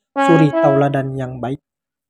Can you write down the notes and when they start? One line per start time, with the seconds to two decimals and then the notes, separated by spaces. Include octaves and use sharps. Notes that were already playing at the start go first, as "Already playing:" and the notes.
0.17 C#4
0.53 E4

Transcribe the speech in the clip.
suri tauladan yang baik.